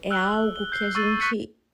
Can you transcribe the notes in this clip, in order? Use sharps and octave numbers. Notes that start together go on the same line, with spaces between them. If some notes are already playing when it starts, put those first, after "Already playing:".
E6 F#6 G7
F#6
G7
G6 C7 G7
C#6 E6 A6 D#7
C#6 F#6 A6 B6 C#7 D#7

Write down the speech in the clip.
É algo que a gente